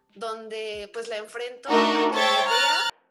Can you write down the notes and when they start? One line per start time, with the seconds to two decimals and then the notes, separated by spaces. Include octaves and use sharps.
1.68 A3 D4 D#4 F#4 A#4
2.15 C5 C#5 E5 G5 A5 A6
2.48 A#5 F6 F#6 A6